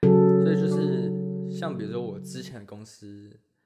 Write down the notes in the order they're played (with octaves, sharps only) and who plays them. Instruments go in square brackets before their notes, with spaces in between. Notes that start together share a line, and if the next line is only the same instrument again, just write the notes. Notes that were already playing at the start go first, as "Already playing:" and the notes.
[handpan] C#3 F#3 G#4 A4